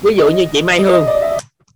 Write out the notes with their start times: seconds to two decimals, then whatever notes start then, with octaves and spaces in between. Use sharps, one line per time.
0.19 D#5
0.78 D#5
0.93 D#5
1.07 D5
1.22 E5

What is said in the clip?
Ví dụ như chị Mai Hương.